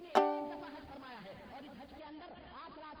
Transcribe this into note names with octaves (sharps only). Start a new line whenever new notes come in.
D4 G4 F#5